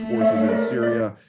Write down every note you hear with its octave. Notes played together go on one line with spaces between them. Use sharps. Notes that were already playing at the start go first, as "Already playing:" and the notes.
Already playing: A3
C#5 E5
C#5
A#4 D5
D5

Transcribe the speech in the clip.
forces in Syria.